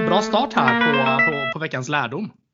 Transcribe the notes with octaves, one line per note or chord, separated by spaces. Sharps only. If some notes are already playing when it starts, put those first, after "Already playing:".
Already playing: A3 A4
A#3
A#4
B4
C5
E5
E5
E5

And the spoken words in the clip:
Bra start här på, på, på veckans lärdom.